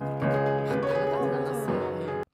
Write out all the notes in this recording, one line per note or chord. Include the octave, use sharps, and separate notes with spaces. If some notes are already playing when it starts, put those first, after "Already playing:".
Already playing: C#2 C#3 G#3 B3
C#2 C#3 G#3 B3 C#5
G#4
G#4
G#4
D#2 C#3 B3 B4
C#5
B4
G#4
G#4
D#2 C#3 B3
F#2 D#3 F#3 B3
G#4